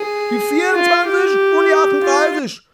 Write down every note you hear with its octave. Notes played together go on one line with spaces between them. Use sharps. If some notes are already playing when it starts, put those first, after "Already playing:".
Already playing: G#4
F4
G4
F4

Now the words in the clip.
die 24 und die 38.